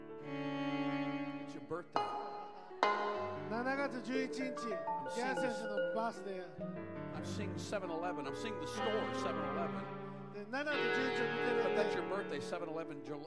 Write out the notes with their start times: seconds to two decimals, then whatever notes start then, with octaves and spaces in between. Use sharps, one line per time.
0.22 D3 C#4
1.96 G#4
2.83 G#3
4.15 A4
4.41 D5
4.57 D6
4.71 E5
4.87 A5
5.06 C5
5.23 G#5
5.37 C5
5.65 C5
5.77 C5
5.92 C5
6.58 E3 F#3 D#5
7.10 G1 E2 F3
7.82 D4
8.25 D#2 A#2 G#4 B4
8.73 G#3 C4
9.16 G3 C5
9.59 C#3
10.73 F#3 G#4 A#4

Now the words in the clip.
It's your birthday. I'm seeing 7 Eleven. I'm seeing the store 7 Eleven. で7と11を見てる But んで that's your birthday, 7 Eleven, で